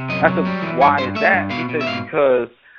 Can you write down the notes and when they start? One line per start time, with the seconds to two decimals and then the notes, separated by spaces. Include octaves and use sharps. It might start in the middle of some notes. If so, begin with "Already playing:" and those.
Already playing: C3
0.09 F#2 D#5
0.27 F#3
0.45 G3
0.62 E3
0.81 G2 C#5
0.98 G2 C5
1.15 A3 E5
1.33 G2
1.50 B2 F5
1.69 B2
1.81 E5
1.86 G#2 F5